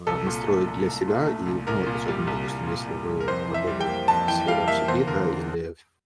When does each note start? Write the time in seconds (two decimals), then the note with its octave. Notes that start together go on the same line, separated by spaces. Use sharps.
0.07 C2 A4
0.27 A#2
0.47 A3
0.67 C2
0.87 C2
1.08 A#2
1.26 A3
1.46 C2
1.67 C2 A#4
1.87 A#2
2.08 G3
2.27 C2
2.48 C2
2.67 A#2
2.88 G3
3.07 C2
3.20 A#4
3.28 F2 C5
3.47 E3
3.54 E5
3.67 G3
3.81 G5
3.87 A#3
4.08 F2 A5
4.28 E3 G5
4.47 G3 F5
4.68 A#3 E5
4.88 E2 C5
5.07 D3 A#4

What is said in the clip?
настроить для себя, и, ну, вот особенно, допустим, если вы работаете там в сфере общепита или